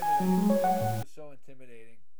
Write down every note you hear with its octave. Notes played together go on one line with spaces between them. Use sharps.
G#5
F#3
G#3
C#5
F#5
A2